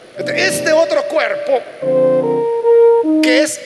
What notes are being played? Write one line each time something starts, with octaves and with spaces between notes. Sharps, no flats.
C3 F3 A#3 D#4 D5
D3 F3 C4 C5
A#4
A#4
D#4